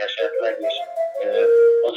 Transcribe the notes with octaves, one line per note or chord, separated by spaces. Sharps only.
A#4
C5
C#5
E5
F5
E5
C#5
A#4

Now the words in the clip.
esetleg, és az